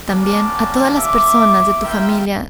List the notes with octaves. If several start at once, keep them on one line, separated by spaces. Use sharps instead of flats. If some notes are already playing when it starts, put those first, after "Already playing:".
G3 A#3 C#4 D4 A5 D6
E5 D6
E4 F4 A#4 E5 G5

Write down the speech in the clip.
también a todas las personas de tu familia,